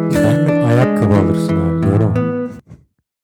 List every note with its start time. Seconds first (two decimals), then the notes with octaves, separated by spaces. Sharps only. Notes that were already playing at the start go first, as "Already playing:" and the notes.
Already playing: E3 G#3
0.15 D4
0.48 D4
0.82 G#3
1.15 E3
1.49 E3
1.82 A2
2.16 B3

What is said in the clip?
Sen ayakkabı alırsın abi doğru mu?